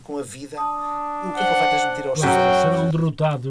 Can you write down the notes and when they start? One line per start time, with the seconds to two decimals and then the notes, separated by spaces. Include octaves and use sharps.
0.55 D4 A5 D#6
1.37 C5 F#5 G7
2.23 F#2 C#4 F#4 G5 E6 F#6